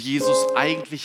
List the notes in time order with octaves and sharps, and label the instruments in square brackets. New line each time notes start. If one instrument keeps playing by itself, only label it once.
[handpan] C#4 D4 G#4 C5